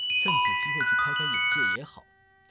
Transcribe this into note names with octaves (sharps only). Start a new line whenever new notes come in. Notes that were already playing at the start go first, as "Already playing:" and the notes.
Already playing: F#7
D#7
B5
B6
B6
F#6
D#6
F#7
C#7
F#6